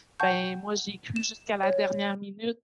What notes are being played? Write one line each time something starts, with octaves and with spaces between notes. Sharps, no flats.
F#5 G5 A5 C#6 G6
E7
C#5